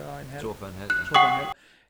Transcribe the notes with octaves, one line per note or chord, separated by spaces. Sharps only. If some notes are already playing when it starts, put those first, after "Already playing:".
F#6
F#5 G5 C#6 D#6